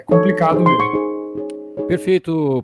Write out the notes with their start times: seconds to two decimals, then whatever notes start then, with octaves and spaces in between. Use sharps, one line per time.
0.09 D#4 A4 C#5
0.52 D#4 G#4 C5
0.66 C6
0.80 C#6
0.94 D#4 G#4 C5
1.35 D#4 G#4 C#5
1.77 D#4 G#4 C#5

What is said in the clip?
é complicado mesmo. Perfeito,